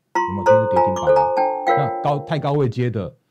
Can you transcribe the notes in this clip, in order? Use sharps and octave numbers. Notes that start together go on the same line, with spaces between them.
F4 A#5 C6
A4 C5 A#5 C6
F4 G#5 A#5
C6 D6
A4 C5
G#5 A#5
D4 G5 A5
F4 A#4 C#5 F5 G5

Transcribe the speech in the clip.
有没有？今天就跌停板啊。那高太高位接的，